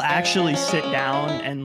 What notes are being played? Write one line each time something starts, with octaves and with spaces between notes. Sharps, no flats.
F3
G#3
F3
C#4
G#3
C#4
G#4
E4
E4